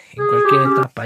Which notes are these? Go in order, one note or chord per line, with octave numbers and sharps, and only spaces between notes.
G#4
G4
C#4